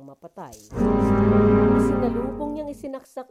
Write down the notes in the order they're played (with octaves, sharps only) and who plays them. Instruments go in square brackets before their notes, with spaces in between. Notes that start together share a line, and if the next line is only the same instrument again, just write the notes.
[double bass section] F#1 G#2 G3 G#3 A#3 C4